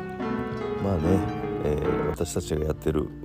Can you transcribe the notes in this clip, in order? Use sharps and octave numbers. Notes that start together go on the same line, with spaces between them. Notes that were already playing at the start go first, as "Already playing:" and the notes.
Already playing: F#4
B2 A3
G#4
G#2 D#3 A3
G#4
F#2 D#3 F#3 A3 A4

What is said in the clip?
まあね、えー、私たちがやってる